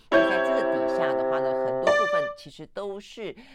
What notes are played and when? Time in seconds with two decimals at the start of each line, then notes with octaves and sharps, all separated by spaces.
0.12 C3 E4 C#5 G6
1.87 D5